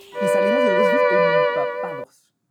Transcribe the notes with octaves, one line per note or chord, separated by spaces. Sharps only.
B4 D5